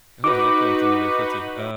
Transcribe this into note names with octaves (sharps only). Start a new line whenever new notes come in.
D#4 F#4 B4 D6